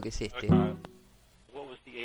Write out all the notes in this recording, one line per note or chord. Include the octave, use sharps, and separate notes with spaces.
F#2 E3 G3 B3 F#4